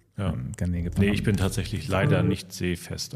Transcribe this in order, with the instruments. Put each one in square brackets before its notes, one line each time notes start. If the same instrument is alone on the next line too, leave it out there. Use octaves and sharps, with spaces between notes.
[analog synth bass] D1
[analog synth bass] A2 [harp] D3